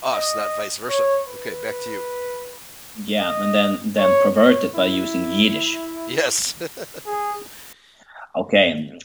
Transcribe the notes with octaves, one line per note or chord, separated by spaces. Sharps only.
D#5
C#5
B4
D#5
C#5
C#5
E4
G#4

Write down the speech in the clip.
us, not vice versa. Okay, back to you. Yeah, and then, then perverted by using Yiddish. Yes. Okay,